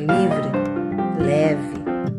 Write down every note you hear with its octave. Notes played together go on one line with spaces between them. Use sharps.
A#2 G3 F5
D#5
G2 C5
F4
F3 C4 G4
F4
G2
F3 C4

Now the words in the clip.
livre, leve,